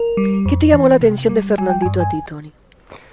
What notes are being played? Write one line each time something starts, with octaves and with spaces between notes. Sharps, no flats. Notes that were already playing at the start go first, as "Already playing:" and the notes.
Already playing: A#4
G3
F2
E3
C3
G3
G3 G#5
G5
G#5
G2
G#5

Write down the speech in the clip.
¿Qué te llamó la atención de Fernandito a ti, Tony?